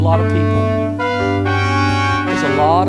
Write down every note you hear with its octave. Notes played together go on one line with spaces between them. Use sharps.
A3
B4 F5
C#4 F#4 G5
F#3